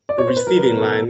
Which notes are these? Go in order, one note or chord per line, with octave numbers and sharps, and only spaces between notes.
D5
C#5
C5
B4
F#3 A#4
B4
A#4
B2
A4